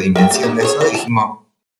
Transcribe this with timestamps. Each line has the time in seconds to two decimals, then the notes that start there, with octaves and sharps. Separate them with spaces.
0.16 A#4 E5 G5
0.31 A3 G4
0.43 A#3 D#4
0.61 G#4 C5 C#5
0.81 E3
0.95 A5